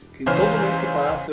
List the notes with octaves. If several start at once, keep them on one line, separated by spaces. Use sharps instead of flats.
C#2 E3 C#4 C5 F6